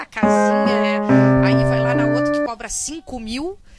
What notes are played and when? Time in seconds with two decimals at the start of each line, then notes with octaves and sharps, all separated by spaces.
0.23 G#3 C#5
0.36 C5
0.51 C#5
0.65 G#3
1.09 C3 D5
1.52 C3
1.95 D4